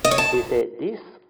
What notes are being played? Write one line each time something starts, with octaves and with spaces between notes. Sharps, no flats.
D#5
C#5
A5